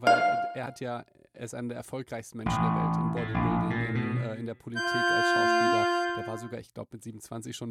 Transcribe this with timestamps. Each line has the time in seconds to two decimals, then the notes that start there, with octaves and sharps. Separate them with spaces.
0.07 F5
2.46 A1
3.16 A2
3.34 A#1
3.70 A#2
3.95 B2
4.76 F4 G6